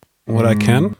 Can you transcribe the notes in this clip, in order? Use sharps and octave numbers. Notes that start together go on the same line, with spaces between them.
G#2